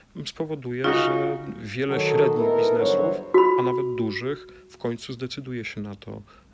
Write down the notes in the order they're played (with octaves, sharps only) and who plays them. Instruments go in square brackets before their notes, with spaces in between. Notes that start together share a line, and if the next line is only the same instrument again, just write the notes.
[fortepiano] C#3 D#4 F#4 [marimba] F4
[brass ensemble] D#3 F#3 A4
B3 D#4 E4 A4 A#4
G1 E3 F#3 F#4 C5 C#5
[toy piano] F#4 B5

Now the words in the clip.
spowoduje, że wiele średnich biznesów a nawet dużych, w końcu zdecyduje się na to